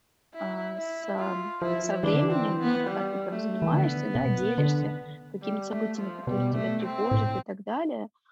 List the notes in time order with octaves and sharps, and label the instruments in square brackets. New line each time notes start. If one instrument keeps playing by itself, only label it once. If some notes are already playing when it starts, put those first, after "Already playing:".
[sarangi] E4
E4
F4
[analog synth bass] F3 [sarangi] E4
[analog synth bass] E3 [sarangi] D4
[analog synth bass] D3
E3
[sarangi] C4
B3
G3
A3
[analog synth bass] E3
[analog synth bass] D3 [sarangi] B3
[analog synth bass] B2
D3
[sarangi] G3
A3
F3
[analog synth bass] B2 [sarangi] G3
[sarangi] A3
C4
[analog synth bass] A2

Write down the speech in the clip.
а, с, со временем, ну, пока ты там занимаешься, да, делишься какими-то событиями, которые тебя тревожат и так далее–